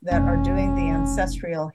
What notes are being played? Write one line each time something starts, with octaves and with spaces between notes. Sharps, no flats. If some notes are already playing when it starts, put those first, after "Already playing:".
F1 B1 C#4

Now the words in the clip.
that are doing the ancestral